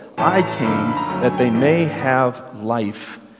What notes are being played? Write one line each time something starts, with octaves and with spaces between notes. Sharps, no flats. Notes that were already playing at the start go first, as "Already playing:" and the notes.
A2 E3 A3 C#4 A5
A#5
A5
F#2 D3 F3 A#3 D#4 B5
B5
A#5
F#2 D3 F#3 A3 C#4 A#5
G#5
G5
G#2 E3 A3 D4
B3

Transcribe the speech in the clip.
I came that they may have life